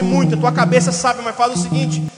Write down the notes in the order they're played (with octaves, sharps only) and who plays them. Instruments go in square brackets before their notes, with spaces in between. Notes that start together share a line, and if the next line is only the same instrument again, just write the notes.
[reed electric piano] F#3
F3
D#3
F3
F3
D#3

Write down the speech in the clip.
muito, a tua cabeça sabe, mas fala o seguinte: